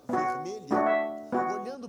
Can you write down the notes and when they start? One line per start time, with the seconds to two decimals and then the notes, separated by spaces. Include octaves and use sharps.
0.09 B3 F#4
0.71 A3 D4 F#4
0.86 E5
1.32 B3 F#4